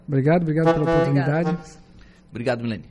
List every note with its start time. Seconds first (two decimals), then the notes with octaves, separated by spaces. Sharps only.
0.65 E3
0.85 E3
1.44 D#3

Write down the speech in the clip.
Obrigado, obrigado pela oportunidade. Obrigado, obrigado Milene.